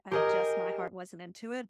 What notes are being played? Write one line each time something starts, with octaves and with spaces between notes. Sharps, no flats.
G4 G#4 A#4 D#5